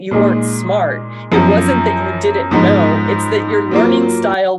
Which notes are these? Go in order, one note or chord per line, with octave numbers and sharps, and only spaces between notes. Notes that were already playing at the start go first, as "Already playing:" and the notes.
A#2 G#3 D#4 G#4
F#2 F3 B3
G#2 F3 G#3 B3 D#4
F#3 A#3 F4